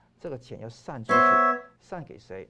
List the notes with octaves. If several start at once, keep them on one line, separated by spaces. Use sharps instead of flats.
B3 C5 C#5 E5